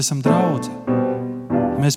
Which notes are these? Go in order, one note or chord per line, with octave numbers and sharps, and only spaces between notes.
B2 A3 D4 A4 C5
B2 G3 C4
E2 B2 G3 D4 F4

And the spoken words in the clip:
esam draugi. Mēs